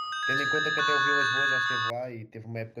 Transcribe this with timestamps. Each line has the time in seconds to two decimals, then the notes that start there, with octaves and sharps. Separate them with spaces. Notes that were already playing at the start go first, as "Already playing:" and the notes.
Already playing: D#6
0.12 G6
0.23 G#6
0.34 A6
0.45 G#6
0.55 G6
0.67 G#6
0.78 C#6 F#6 A6
0.93 G#6
1.07 G#6
1.21 G6
1.37 G#6
1.51 G#6
1.66 D#6 G6